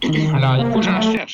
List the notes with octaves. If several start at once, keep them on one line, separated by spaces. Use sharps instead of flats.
D#3
C3
A#3
A3
F#3
A3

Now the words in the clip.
Alors, il faut que j'en cherche.